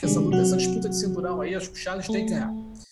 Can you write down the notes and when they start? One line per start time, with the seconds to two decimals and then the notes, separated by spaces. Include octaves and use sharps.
0.03 C3 D#3 G3 G#3 D4
0.31 C3 F#3 F#4
2.09 A3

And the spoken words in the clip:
que essa luta, essa disputa de cinturão aí, acho que o Charles tem que ganhar.